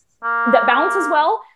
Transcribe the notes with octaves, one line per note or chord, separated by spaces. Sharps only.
A#3